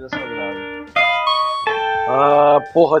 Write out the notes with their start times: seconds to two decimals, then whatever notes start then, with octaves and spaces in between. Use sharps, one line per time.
0.13 D4 A#4
0.96 D#5 F5 B5
1.27 C#6
1.67 A4 G5 A5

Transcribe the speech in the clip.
dessa draga? Ah, porra,